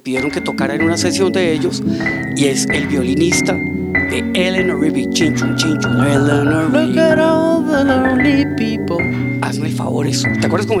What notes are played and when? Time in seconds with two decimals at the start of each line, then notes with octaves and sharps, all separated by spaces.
0.17 C#4 C7
0.38 A3
0.59 E3
0.80 G#2 B6
1.02 C#4
1.22 A3
1.43 C3
1.65 G#3
1.85 E3
2.00 A#6
2.06 C3 B6
2.27 C3
2.48 G#3
2.69 F2 B6
2.90 F#3
3.12 D3
3.32 F2 C7
3.53 F2
3.74 F#3
3.95 C#4 B6
4.16 A#3
4.37 F#3
4.58 C#3 B6
4.79 C#4
5.00 A#3
5.21 B2 B6
5.42 C#4 F6
5.63 G#3 F6
5.84 B2 F6
5.99 E6
6.05 B2
6.15 F#6
6.26 C#4
6.31 F6
6.47 C#3 F#6
6.68 B3
6.89 F#3
7.10 C#3 G6
7.32 C#3
7.52 B3
7.73 F#2 G6
7.88 G6
7.94 G3
8.05 A6
8.15 D3 B6
8.36 F#2
8.57 F#2
8.78 G3
8.99 B2 C7
9.19 C#4
9.41 G#3
9.62 B2
9.83 B2
10.05 C#4
10.24 A2 B6
10.46 G3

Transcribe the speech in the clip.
pidieron que tocara en una sesión de ellos y es el violinista de Eleanor Rigby. Chin, chun, chin, chun, Eleanor Rigby. Look at all the lonely people. Hazme el favor eso. ¿Te acuerdas cómo